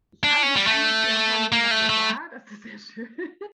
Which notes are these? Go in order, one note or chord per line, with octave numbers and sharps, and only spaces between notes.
D4
C#4
G3
A3
A#3
A3
A3